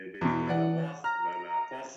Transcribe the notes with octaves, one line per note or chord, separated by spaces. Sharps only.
E2 B2
E3 D5 F#5
A#5 F6